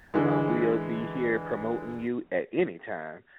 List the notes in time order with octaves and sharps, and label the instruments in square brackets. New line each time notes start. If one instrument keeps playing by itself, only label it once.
[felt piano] D3 E3 G#3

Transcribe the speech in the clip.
Um, we'll be here promoting you at any time,